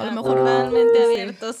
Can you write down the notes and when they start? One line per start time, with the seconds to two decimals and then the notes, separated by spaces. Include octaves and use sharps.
0.24 C3
0.72 A#4